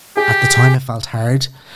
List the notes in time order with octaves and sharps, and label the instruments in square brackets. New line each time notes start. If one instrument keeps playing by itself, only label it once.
[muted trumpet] G4 [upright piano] G#4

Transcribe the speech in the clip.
at the time it felt hard.